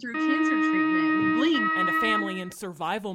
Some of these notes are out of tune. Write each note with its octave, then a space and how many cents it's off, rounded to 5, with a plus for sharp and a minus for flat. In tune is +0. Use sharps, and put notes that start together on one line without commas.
D#4 +10
D#4 +45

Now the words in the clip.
through cancer treatment. You blink. And a family in survival